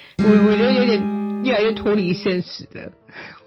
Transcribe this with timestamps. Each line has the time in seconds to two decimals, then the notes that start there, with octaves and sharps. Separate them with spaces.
0.19 G3 G#3 G#4